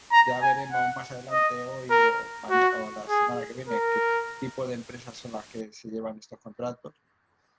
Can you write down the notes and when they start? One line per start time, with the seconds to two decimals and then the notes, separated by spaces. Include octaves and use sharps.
0.13 A#5
0.42 G#5
0.72 F#5
1.31 D#5
1.90 A#4
2.50 F#4
3.09 G#4
3.69 A#4